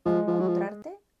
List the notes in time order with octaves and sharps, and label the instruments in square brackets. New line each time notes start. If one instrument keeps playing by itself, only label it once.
[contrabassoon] F3 [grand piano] G#3
[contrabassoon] F3
F#3
F3